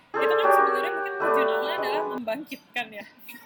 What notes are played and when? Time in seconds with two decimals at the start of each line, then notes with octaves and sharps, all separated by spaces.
0.14 G#4 A4 C5 D5
0.43 F#4 G4 A#4 C#5
1.20 A3 B4 D5
1.78 G#3